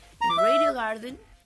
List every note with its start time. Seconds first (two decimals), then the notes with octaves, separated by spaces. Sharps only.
0.21 A#5
0.29 D6
0.38 E5